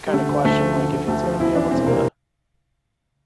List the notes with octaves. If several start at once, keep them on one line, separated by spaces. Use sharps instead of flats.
G3
D3 A3
D2
D2 A3
F3
D3
D2
D2 A3
F3
E2 E4
E3 D4
E1 C4
C3 A#3